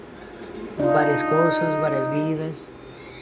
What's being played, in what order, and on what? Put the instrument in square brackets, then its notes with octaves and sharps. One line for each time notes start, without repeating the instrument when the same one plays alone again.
[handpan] D4 F4 [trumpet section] D#4